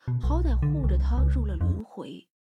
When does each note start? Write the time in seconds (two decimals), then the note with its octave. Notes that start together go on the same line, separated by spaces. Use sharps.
0.08 B2
0.23 B1
0.62 D3
0.84 C2
1.18 C#2
1.61 F2